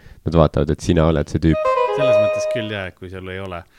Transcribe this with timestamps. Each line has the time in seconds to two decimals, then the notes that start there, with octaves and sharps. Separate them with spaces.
1.53 D#5
1.64 C5
1.76 B4
1.88 G#4
1.99 D#5